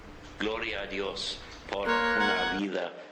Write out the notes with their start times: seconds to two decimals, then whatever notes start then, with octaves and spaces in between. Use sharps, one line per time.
1.85 A#3 A#4 C#5 A#5 C6 F#6
2.20 F#5 G#6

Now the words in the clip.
Gloria a Dios por una vida